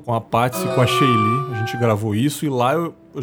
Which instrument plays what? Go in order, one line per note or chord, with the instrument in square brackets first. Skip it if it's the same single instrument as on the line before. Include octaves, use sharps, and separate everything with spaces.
[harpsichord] F#3 E4 [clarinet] D#6
[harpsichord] C3 F#4
[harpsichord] F#4 D5 F5 [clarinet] D6
[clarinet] G5